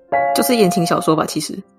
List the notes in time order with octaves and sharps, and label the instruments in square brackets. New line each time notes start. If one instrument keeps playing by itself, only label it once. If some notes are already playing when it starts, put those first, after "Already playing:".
[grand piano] C#5 G#5 B6 [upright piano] F5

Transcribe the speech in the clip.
就是言情小说吧？其实，